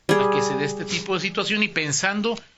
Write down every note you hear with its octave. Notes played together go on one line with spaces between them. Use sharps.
G3 G#4